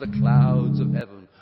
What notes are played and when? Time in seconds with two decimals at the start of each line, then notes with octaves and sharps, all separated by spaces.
0.05 G#3
0.15 C#3
0.25 F3
0.35 D3